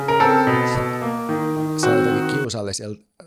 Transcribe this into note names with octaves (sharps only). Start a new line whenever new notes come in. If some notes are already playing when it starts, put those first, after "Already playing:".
Already playing: C#3
A#4
C4 A4
B2
B2
A#3
D#3
D#3
C4 F#4
D#3